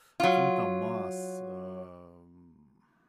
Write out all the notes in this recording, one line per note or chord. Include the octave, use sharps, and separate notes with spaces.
F#3 F4